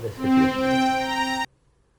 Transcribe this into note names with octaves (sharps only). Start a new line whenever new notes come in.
C4
G5
A#5